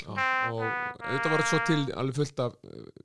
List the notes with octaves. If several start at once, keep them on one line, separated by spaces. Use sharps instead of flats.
C4
B3
A#3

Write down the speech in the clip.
Já, og auðvitað var þetta svo til alveg fullt af uh,